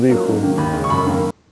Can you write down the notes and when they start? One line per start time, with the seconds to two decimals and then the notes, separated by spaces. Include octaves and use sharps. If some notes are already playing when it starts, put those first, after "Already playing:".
0.08 F#3 A#3
0.25 G#2
0.41 D#3 A#3
0.58 D#2 B5
0.73 C#3 G#3
0.84 C#6
0.89 F#2 B5
1.06 D#3 A#3